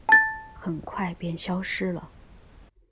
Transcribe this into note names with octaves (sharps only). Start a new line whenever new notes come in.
A5 A6